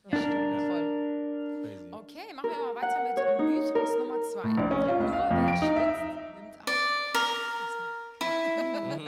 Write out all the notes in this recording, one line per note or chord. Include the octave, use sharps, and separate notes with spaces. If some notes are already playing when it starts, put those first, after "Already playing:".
D4 A#4
A#4
F#5
C#5
D#4
A#4
A2
A#1
C#4
F4
C#2
F5
F2
D7
D#4
E5
D5
A#4
E4